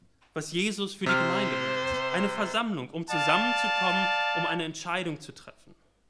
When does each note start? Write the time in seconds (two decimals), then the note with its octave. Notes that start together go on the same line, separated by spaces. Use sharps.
1.06 C3 C5 F6
3.09 D5 F5 A5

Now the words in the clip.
was Jesus für die Gemeinde benutzt. Eine Versammlung, um zusammenzukommen, um eine Entscheidung zu treffen.